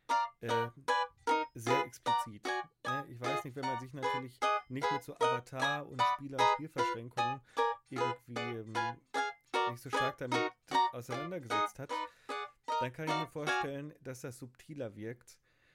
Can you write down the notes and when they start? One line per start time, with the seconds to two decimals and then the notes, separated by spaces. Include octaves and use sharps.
0.09 D5 F5 A#5 D6
0.49 A#4 D5 F#5
0.88 B4 D5 G#5
1.27 D#4 F#4 A#4
1.67 F4 G#4 B4
2.06 D5 F#5 A#5
2.45 F#4 D5 G#5
2.85 D5 G#5 D#6
3.24 F4 G#4 D#5
3.63 D5 F#5 A#5 D6
4.03 G#4 B4 D5
4.42 G#4 D#5 F#5 D6
4.82 G#4 B4 F5
5.21 A#4 D#5 F#5
5.60 D5 G#5 B5 D#6
5.99 D5 F#5 B5 D#6
6.39 G#4 B4 D#5 A#5
6.78 F4 B4 F5 B5
7.17 D5 G#5 D#6
7.57 A#4 D5 G#5 D6
7.96 F4 G#4 B4
8.36 G#4 D5 F#5 D6
8.75 F4 B4 F5 G#5
9.14 G#4 D5 F5 G#5
9.54 F#4 A#4 D5
9.93 G#4 B4 D5 G#5
10.32 D#4 F#4 A#4
10.71 F#4 D5 F#5 A#5
11.11 F4 G#4 D5
11.50 D#4 G#4 D#5 F#5
11.89 D#4 F#4 B4 D5
12.29 G#4 D5 F#5
12.68 A#4 D#5 A#5
13.07 D#4 F#4 D5 F5
13.47 F#4 D5 F5 G#5